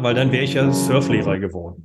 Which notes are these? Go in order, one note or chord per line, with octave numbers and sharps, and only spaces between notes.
F#2 C#3 E3
F#2 C#3 E3
E2 C3 D#3